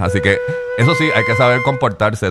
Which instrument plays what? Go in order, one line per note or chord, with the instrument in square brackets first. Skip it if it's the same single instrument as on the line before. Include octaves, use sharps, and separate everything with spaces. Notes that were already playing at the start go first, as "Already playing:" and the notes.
[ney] B4
[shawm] C6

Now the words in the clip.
Así que eso sí, hay que saber comportarse.